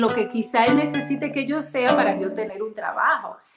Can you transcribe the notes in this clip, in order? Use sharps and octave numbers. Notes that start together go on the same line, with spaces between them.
B3 B4
D3 D4 B4
G#5
F#3 G3 A3 C4 D4 D#4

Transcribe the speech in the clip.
lo que quizá él necesite que yo sea para yo tener un trabajo.